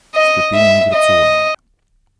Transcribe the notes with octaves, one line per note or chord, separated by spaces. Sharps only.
D#5
E5
D#5